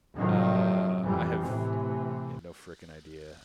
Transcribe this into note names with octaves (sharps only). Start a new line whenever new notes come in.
A2 C3 D#3 F3 F#3
F2 E3 G3
A2 C3 E3